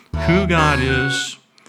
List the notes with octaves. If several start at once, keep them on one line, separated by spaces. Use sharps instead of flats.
D#2 A2 F#3
B3 C#4 F#4 C#5
F#5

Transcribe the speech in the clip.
who God is